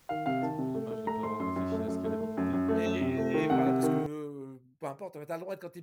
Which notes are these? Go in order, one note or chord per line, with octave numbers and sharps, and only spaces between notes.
D#3 F5
C3 F5
D#3 A5
C3
A3
A3
A3 A#5
A3 C6
F#2 C6
F#2
A3
F#2
A3
A3
F#2
F#2
A3
F#2
C3
A3
D#3
C3 F#5
C3
D#3